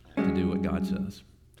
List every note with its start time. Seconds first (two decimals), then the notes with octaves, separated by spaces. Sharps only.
0.17 G2 F#3 G#3 C#4